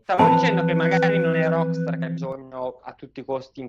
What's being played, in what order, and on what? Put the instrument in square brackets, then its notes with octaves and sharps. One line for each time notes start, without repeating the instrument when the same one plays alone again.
[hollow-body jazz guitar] E3 F3 C4 [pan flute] B4 [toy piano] A5 B5